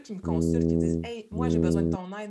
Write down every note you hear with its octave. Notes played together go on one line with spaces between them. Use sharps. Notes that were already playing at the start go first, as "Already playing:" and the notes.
E2
E2